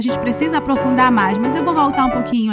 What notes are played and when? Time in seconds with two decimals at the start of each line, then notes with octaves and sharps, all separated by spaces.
0.08 G2 D3 F#3 C#5
0.42 B4
0.75 G2 D3 F#3 C#5
0.99 B4
1.20 A4
1.32 B4
1.43 G2 D3 F#3 A4
1.59 B4
1.77 G5
1.93 F#5
2.05 D5
2.11 D3 F#3 E5